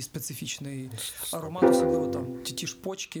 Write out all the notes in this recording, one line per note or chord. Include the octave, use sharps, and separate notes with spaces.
C4 F4 G4 B4